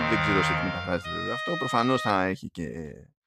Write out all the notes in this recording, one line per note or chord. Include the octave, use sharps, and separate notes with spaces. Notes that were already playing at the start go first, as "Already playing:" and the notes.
Already playing: D#2 D#3 C4 F5
D#5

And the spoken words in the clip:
Δεν ξέρω σε τι μεταφράζεται βέβαια αυτό. Προφανώς θα έχει και